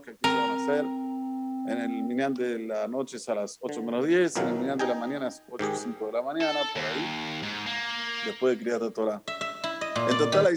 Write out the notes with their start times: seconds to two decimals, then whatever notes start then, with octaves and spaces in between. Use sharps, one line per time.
0.24 C4 A#4
3.69 D3
4.35 B1 A#2 D#3 E3 F#3 F5
4.79 D#4 D#5 G5 G#5
5.59 G#2 D#3 G4 G#4
6.41 A4
6.76 D#2
7.43 G#2
7.67 A#3
9.28 E5
9.41 E5
9.64 E4
9.81 D#5
9.96 A#2
10.11 D5
10.32 D#3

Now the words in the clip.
que aquí se van a hacer. En el Minyan de la noche es a las 8 menos 10, en el Minyan de la mañana es 8 y 5 de la mañana, por ahí, después de Kriyat Torah. En total hay